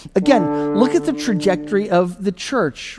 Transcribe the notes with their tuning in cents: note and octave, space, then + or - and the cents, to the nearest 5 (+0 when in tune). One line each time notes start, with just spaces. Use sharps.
D3 +0
D3 +25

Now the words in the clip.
Again, look at the trajectory of the church.